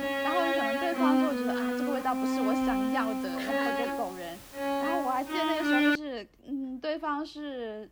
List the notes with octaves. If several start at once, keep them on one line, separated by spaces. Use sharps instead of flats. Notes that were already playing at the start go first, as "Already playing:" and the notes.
Already playing: C#4
C4
B3
C4
C#4
C#4
D#4
D4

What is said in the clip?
然后可能对方就会觉得啊，这个味道不是我想要的，然后就走人。然后我还记得那个时候，就是嗯，对方是